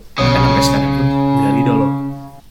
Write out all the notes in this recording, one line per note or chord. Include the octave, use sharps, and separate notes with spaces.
B1 C#3 C#5 D#6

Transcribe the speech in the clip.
bahkan sampai sekarang pun nggak ridho loh.